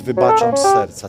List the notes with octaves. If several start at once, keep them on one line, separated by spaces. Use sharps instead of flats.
F#3
A4
A#3
C#4
G4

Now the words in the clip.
Wybaczam z serca.